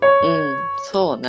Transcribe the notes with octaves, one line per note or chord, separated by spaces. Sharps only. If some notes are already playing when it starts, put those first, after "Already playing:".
C#5